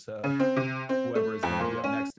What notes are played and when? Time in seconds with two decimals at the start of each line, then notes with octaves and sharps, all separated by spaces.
0.24 C#3
0.40 C4
0.56 C3
0.89 C4
1.15 A3
1.43 F2
1.60 A#2
1.84 C#4